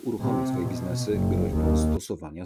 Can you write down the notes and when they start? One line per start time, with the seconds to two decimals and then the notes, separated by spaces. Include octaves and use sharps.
0.22 C3
0.63 B2
1.10 F#1
1.52 D#2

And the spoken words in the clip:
uruchomią swoje biznesy groźbą stosowania